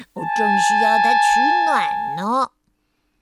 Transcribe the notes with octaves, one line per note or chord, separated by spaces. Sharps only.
G#5 A5